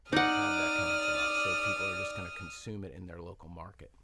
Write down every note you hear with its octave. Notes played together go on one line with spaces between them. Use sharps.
D#4 D5 F#5 D#6 F6